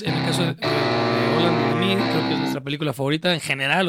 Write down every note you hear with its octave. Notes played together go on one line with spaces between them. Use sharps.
C3 E3
A#2 D#4 F#4 E5
C4 E4